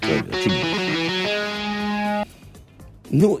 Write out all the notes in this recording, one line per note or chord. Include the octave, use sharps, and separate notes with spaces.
A2
F#3
F#3
E3
G#3
F#3
D#3
E3
F#3
G#3